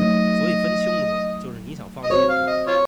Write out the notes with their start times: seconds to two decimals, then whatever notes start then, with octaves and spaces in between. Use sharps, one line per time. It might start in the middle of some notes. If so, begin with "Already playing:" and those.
Already playing: F#3 A3 D#4 D#5
2.04 D#5
2.10 C4 F#4 C5 C#5
2.29 F5
2.48 D#5
2.67 F4 C#5